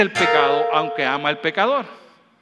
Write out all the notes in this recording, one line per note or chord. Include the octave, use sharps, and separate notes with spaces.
A4 A#4 D#5 F5 G5 A5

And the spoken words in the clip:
el pecado aunque ama al pecador.